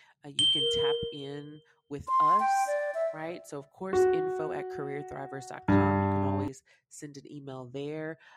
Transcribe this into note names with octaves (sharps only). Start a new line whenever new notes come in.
G7
A#4
C6
G5
D5
E5
F#4
G2